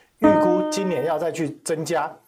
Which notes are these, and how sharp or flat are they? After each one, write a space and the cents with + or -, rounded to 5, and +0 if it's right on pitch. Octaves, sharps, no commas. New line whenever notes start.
D#4 -25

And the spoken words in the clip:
预估今年要再去增加